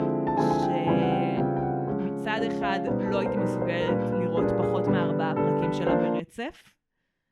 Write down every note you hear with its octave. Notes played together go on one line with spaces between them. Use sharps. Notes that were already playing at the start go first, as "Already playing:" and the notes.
Already playing: D3 F3 G#3 C4 E4
A5
D3 F3 G#3 C4 E4 G#5
G#5
G5
C#3 E3 G3 C4 F4 G#5
F#5
G5
C#3 E3 G3 C4 F4 G5
G5
F#5
F3 G#3 C#4
F3 G#3 C#4 F5
F5
B2 G3 B3 D#4 C5
A4
A#4
C5
B2 G3 B3 D#4 B4
C5
A#4
A#2 G3 A#3 D4 B4
B4
A#2 G3 A#3 D4 G#4
G#4
D3 G3 B3
D3 G3 B3 A4
B4
F3 A#3 D4 C5